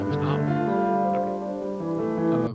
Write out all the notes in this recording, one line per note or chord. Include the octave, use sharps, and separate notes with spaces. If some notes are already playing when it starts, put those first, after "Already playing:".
Already playing: G2
D3
A3
F4
G3
D4
C5
G3
D4
G3
E3
A3
E3